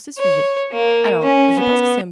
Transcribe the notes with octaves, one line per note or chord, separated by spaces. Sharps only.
C#5
A#3
C#4
B3